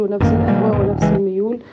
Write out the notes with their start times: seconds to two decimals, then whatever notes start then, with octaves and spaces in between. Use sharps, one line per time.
0.21 A1 F#2 D#3 A#3
0.47 B2 G3 G#3 A#3
0.73 D#2 G#2 B2
0.86 D#1
1.02 C#2 E3 G#3